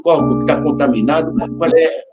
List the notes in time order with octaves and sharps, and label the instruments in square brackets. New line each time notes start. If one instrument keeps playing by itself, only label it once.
[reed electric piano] C#2 C3 A#3 D4 G#4 D6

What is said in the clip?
córrego que está contaminado, qual é.